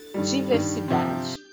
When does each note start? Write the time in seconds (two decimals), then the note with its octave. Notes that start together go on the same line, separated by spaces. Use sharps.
0.14 G2 D#3 G3
0.52 G2 D#3 G3
0.88 C3 F3 C4